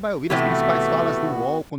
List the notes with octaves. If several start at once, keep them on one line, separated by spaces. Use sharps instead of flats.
A2 C3 E3 A3 B3 F#4